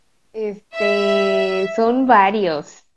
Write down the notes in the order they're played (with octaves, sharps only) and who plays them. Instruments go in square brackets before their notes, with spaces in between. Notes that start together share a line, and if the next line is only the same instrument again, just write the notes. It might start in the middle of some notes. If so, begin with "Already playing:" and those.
[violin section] E5